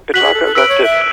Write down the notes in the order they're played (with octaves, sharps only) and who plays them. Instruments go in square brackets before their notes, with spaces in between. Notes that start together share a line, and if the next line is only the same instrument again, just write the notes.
[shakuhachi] F#4 [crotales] F#6 B6 F#7
[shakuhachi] G#4
A4
A4
[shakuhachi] B4 [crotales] E6 B6 D7
[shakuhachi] C#5
E5